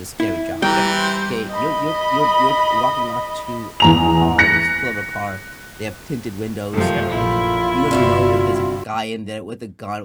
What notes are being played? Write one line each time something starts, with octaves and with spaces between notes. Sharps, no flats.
E4
E3 G3 G5 A#5
C5
D#5 B5
E2 A#5 F7
F#6 A#6 C#7
F#2 C3 D#3 F3 A3
A#1 A#2 E4 F4
G1 G2 C3 F#4